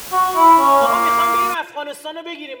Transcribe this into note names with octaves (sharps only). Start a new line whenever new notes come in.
F#4
E4
C#4
A#3